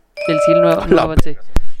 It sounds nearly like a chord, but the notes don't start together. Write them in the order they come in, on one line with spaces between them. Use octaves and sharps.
D5 D#5 E6